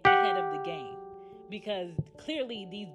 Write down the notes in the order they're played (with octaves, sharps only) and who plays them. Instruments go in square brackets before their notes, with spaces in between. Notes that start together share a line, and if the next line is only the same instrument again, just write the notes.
[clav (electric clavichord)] G4 F#5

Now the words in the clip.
ahead of the game because clearly these